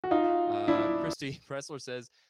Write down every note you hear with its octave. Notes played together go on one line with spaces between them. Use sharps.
F#4
D#4 F4
D4 E4